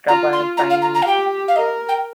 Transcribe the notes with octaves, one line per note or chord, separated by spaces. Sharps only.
F4 A#5
C6
F4 A#5
F5
A#5
A#5
F5
G4 G5
F5
A#4 D#5
G5